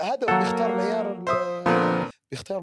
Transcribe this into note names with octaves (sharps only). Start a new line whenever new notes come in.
F#3 A#3 A4 F#5
C5 E5 D#6
A#2 D3 F3 B3 C4 D4 A#4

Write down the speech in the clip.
هذا بيختار معيار بيختار